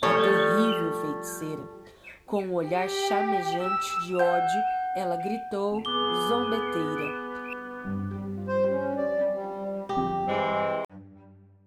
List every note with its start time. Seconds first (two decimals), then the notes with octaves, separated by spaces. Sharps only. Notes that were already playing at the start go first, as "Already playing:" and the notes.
0.03 F3 G3 A3 A4 C#5
2.68 G4
3.62 E6
4.19 F#5 G6
5.85 B3 G#4 D6 G7
8.48 C5
8.70 C#4
8.97 D5
9.34 G3
9.89 G4
10.28 E3 G#3 C4